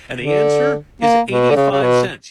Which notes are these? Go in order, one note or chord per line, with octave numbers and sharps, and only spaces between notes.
D3
A#3
B2
D3
C#3
C#3
B2